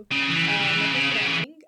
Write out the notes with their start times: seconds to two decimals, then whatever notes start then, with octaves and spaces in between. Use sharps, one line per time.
0.12 C#3
0.28 E3
0.44 C#3
0.60 E3
0.77 C#3
0.94 C#3
1.10 C#3
1.25 E3